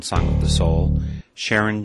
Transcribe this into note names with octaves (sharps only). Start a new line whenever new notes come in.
D1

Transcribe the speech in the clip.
Song of the Soul Sharon